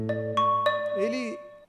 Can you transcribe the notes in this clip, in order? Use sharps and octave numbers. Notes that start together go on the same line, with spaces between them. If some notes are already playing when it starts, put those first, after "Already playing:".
Already playing: A2
D5
C#6
D5